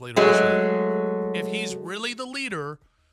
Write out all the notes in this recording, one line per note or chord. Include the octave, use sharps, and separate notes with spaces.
F#3 G#3 A3